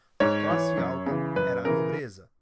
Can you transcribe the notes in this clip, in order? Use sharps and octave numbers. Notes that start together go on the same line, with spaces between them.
G#2 C#5
E3
F#2
C#3 E3
F#2 B4
C#3 E3 A#4